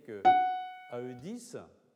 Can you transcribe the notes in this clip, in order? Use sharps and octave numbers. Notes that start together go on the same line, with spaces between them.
F#5